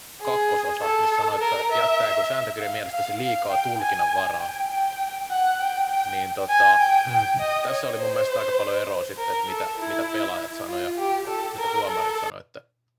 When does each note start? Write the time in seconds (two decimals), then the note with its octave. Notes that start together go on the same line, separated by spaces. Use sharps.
0.21 G#4
0.82 A4
1.41 A#4
1.71 E5
2.61 F5
2.91 F5
3.20 F5
3.50 G5
3.81 G#5
4.40 G5
4.70 G5
5.30 F#5
5.60 G5
5.90 G5
6.49 G#5
6.80 G5
7.09 G5
7.39 D#5
7.69 C#5
7.98 C5
9.18 A#4
9.48 A4
9.79 E4
10.68 F4
10.98 G4
11.27 A4
11.58 A#4
11.88 A4